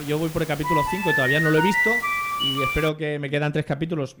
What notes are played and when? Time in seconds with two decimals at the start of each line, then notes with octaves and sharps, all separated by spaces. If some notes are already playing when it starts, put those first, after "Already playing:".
0.64 B5
0.86 A5
1.07 A6
1.24 A#6
1.44 F#6
1.57 A#5
1.73 B6
2.02 D6
2.40 F#7
2.57 D6